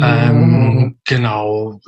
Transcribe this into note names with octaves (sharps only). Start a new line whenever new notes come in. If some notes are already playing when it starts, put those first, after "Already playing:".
Already playing: D3
E3
C3
C3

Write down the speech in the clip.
Ähm, genau.